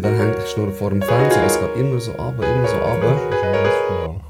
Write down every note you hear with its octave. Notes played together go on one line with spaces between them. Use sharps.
F#4 A#4
A#4 C#5
C#5
G#4 B4
D#4 F#4
F4 G#4
A#4 C#5
G#4 B4
B4
A#4 C#5
A#4 C#5
G#4 B4
F#4 A#4
G#4 B4
B4 D#5
A#4 C#5
G#4 B4